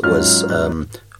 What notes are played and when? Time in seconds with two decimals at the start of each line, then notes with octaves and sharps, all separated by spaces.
0.03 G#2 F#3 C#4 F4 F6
0.50 F#6